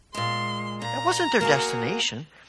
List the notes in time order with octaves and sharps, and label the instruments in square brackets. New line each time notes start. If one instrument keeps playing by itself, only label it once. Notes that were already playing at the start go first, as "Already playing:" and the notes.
[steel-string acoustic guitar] A#2 G#3 [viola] C6
[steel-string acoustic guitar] A#2 [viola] A#5
[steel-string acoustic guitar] A#3 F#4 G#4